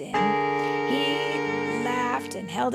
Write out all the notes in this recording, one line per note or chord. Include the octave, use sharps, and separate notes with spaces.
D3 G#4 A#4